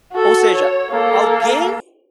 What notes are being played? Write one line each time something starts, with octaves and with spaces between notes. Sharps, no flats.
F#4 A4
C#5
A#3 A4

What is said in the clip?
ou seja, alguém